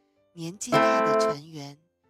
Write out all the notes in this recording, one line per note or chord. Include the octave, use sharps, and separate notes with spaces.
A3 C4 E4